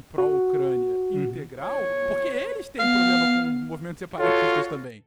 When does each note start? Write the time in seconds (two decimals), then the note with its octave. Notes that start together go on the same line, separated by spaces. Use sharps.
0.18 F#4
1.61 C#5
2.79 B3 F5
4.19 F4 F#4 A4 C#5